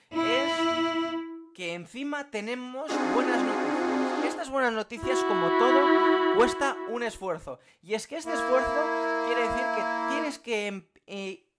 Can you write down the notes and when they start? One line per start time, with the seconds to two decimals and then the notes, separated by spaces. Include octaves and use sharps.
0.13 E4
2.89 C4 D4 D#4 F4 F#4 G#4
5.01 E4 F#4
8.25 A#3 E4